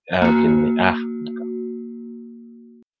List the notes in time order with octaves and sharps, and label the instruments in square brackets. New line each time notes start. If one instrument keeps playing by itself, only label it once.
[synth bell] A#3 F#4